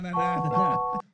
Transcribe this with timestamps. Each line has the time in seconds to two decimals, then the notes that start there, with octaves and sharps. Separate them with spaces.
0.13 B4 F#5 A5 C#6
0.51 B4 F#5 A5 C#6